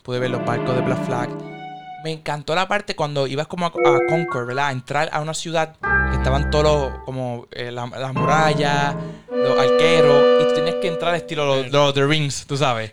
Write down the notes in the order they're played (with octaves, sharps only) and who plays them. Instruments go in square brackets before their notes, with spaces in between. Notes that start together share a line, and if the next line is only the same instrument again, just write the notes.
[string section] D#3 F#3 G#3 D4 E4 F4
F#5
[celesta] F4 B4 F5 E6 C#7
F4 F#5 G6 C7
C#6 F6
[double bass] C2 [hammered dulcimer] G4 A4
[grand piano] A1 D3 G#3 C6 E7
[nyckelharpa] B3 D5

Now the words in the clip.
Pude ver los barcos de Black Flag. Me encantó la parte cuando ibas como a, a Concord, ¿verdad? A entrar a una ciudad que estaban todos los- como eh, la- las murallas, los arqueros, y tú tenías que entrar estilo los, los The Rings, tú sabes.